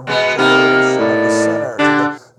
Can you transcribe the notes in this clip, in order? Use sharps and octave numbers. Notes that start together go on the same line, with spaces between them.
B2 G#3 B3
C3 A#3 B3 D#4 F6
A2 D5
D3 D4 G4